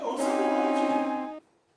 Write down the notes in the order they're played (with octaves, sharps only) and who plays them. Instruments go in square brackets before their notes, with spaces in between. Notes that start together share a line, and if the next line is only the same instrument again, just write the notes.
[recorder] C4 [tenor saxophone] C#4 [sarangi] D#4 [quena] G#5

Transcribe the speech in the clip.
a onça morde.